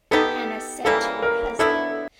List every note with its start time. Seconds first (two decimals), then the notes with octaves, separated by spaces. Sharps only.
0.11 B3 D#4 G4 A4
0.85 C#3 E3 G3 A#3 A4
1.22 A#4
1.59 D3 F#3 B3 E4 A4